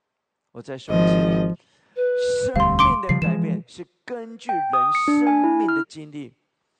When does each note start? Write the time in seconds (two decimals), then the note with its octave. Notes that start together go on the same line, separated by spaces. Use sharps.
0.90 G#1 F3 D#5
1.96 B4
2.56 E1 D2 G3 F5 C6
2.79 C6 D6 D7
3.09 C#3 F3 G3 C7
3.22 E3 F3 G#3 E7
4.49 G5
4.73 D#6
4.95 C#7
5.08 D4
5.27 G#5
5.44 E4
5.69 F6